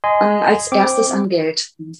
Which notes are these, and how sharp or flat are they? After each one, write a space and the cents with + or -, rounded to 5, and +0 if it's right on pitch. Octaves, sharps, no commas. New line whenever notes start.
D#5 +0 G#5 +0 C6 -25
C4 +0 D6 +0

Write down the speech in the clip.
an, als erstes an Geld.